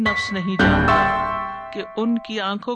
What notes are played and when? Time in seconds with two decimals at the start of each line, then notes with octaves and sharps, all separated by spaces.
0.06 C#6 B6
0.59 D1 A#1 D3 G3 F#6 G6
0.88 E5 G5 C6 C#6 E6 A6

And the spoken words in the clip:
نفس نہیں جانتا کہ ان کی آنکھوں